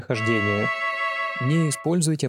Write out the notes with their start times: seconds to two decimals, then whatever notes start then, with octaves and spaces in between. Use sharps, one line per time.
0.13 C#5 E5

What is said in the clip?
хождение. Не используйте